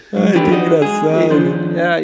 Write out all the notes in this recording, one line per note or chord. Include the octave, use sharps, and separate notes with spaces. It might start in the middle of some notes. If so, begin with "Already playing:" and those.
F#3
E3 D4 G4 B4
D#4 F#4 D#5
G#3 G#4
E2
D#2 F3 D4 C5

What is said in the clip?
Ai, que engraçado. E, é,